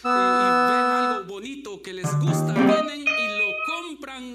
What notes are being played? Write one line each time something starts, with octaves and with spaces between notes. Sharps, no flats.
B3 E6
D3
D#2
G3 A#3 C4
D#5
D#5